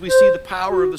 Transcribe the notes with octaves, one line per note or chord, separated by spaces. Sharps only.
C5
F#4